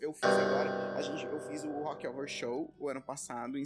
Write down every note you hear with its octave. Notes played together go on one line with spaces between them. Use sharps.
C2 G2 B2